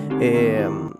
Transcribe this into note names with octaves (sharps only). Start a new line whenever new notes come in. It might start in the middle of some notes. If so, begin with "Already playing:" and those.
Already playing: D3 D#3 G#3
C4 D#4 G4
D#3 B3
E4 G4